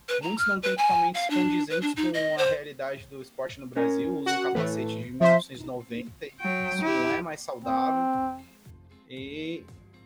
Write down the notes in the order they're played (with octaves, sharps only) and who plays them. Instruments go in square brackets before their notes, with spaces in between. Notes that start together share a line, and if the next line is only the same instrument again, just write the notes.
[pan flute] B4
A#5
F6
B4
G#5
F5
D4
B4
D4
D#4
D#5
C5
[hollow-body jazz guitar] C#4 A#4 G#5
[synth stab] F#4 F#5
[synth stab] A2 E3 A3 [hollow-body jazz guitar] B4
[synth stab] F3 C5 [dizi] E5
[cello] F#3 G5
E4 G4
[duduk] C4